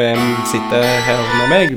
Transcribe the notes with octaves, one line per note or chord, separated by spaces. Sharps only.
A2 B3 F#4 E5
A#3 D4 G5 A5 B6
B4 A#5 A6